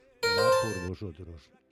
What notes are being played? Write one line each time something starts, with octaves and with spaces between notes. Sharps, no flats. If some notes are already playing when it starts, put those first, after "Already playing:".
A#4
C5
A5